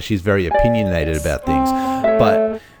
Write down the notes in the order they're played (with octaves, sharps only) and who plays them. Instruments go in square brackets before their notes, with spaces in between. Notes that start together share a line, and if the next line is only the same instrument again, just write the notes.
[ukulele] D5 G#5
[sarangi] C4
[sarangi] A3 [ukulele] C#5 E5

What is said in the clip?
She's very opinionated about things. But